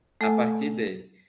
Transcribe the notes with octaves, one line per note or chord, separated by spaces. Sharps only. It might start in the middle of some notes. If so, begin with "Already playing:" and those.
A3 A4 F#5 G#5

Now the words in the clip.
a partir dele.